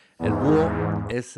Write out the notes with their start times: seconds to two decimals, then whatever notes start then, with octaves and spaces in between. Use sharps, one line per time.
0.19 E2 G#2